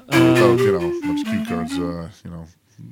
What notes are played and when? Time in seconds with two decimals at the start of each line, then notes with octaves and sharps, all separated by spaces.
0.13 E4
0.35 F4
0.58 G4
0.80 F4
1.02 D4
1.25 A3
1.47 A#3
1.69 C#4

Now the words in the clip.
uh, without um, you know much cue cards. Uh, you know,